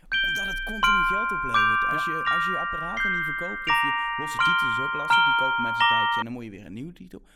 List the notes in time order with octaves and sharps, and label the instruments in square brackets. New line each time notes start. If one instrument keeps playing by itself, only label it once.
[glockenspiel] G6 D7 G7
C6 F6 D7
D6 G6 D7 F7
D6 F6 A#6 F7
G6 C7 G7
A#5 D6 A#6 D7 F7
C6 F6 D7 G7
A#5 F6 D7 G7
A#5 D6 A#6 G7